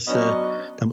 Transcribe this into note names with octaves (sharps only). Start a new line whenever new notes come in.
F#3 B3 C#4 D4 D#5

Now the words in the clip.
se tam